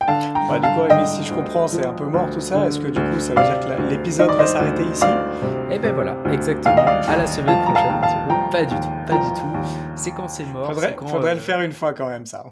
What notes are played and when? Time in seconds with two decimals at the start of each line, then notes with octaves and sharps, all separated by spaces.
0.01 G5
0.08 D3 F5 A5
0.35 G5 A#5
0.49 D3
0.63 F5 A5
0.90 D3 D#5 G5
1.31 D2
1.73 F3
2.14 D2
2.54 D3
2.96 D2
3.36 C3 D5 F5
3.78 D2
4.19 D#3 D#5
4.29 D5
4.39 C5 D#5
4.60 D2
5.01 D2 D5 F5
5.42 C3
5.83 C3
6.25 D2
6.65 D#2 F5
6.77 D#5
6.87 D5 F5
7.07 D#2
7.47 F3 F5 A5
7.66 A#5
7.75 F5 A5
7.90 D#2
8.03 F5 A5
8.30 F3 G5 A#5
8.71 D#2
9.12 F3 G5 A#5
9.54 D#2